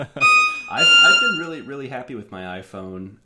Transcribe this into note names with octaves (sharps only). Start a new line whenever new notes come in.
D#6
F6